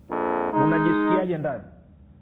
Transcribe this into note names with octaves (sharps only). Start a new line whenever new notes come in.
A#1 F2
G#3 D#4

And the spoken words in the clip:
unajisikiaje ndani?